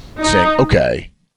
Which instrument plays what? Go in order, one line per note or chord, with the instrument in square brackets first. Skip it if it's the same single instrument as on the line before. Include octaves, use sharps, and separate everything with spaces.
[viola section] D#4